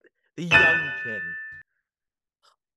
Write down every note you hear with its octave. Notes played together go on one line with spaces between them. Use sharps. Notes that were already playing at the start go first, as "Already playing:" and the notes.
F#6 A6 D#7 E7 F#7